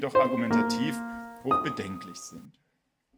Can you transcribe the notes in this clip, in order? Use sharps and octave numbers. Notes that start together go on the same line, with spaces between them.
C5
A#3
D#6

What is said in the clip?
doch argumentativ hoch bedenklich sind.